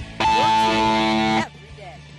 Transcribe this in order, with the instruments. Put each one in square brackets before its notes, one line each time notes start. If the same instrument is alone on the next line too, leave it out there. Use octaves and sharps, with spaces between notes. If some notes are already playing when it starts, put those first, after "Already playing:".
[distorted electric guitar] A2 A5